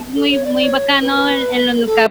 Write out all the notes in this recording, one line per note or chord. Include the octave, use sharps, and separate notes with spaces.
A4
C#5
D5
D5
C#5
B4
B4
A4